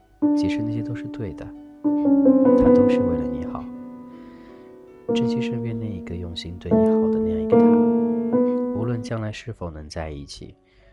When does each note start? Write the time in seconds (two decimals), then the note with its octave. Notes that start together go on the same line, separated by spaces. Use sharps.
0.22 D4
1.84 D4
2.05 C#4
2.25 C4
2.45 B3
2.66 B3
5.09 A#3
6.71 A3
7.52 A#3
8.33 B3